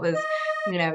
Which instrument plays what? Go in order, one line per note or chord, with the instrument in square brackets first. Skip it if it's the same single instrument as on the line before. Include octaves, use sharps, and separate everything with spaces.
[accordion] D#5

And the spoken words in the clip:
was, you know,